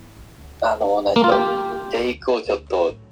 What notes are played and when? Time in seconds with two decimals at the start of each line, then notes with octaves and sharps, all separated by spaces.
1.16 A#3
1.24 F4
1.32 G4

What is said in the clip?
あの、何でしょう。ジェイクをちょっと